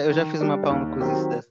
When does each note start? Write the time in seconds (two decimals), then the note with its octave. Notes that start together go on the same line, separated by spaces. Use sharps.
0.10 D#3
0.41 G3 D4
0.70 D#2
1.00 D#3 F#3 C4 G4